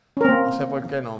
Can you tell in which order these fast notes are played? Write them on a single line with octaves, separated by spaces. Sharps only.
C#4 A#4 C4 A#3